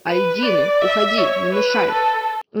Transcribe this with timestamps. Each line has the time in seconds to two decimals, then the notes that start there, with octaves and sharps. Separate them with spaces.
0.08 B4
0.45 D5
0.82 E5
1.18 C#5
1.55 B4
1.91 A4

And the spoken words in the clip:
а льдины. Уходи, не мешай. У